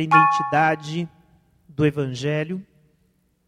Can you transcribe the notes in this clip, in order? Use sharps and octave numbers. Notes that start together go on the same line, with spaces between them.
G#5 C#6 F6 A6 D#7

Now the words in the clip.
a identidade do Evangelho